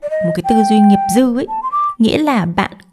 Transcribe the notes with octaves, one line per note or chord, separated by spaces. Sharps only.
D5
D#5
G5
A5
C6
D6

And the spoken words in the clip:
một cái tư duy nghiệp dư ấy nghĩa là bạn